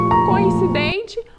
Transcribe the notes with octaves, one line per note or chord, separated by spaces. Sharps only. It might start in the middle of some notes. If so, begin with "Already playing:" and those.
Already playing: A#2 F3 A3 C#6
A#5
A#2 F3 A3